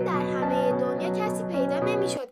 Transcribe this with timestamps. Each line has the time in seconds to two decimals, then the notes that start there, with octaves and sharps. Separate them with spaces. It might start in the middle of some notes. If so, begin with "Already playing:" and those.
Already playing: B2 F#3
0.14 B2
0.42 C#4 A5
0.70 B2
0.98 F#3
1.26 B2
1.54 C#4
1.81 B2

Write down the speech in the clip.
در همه دنیا کسی پیدا نمی‌شد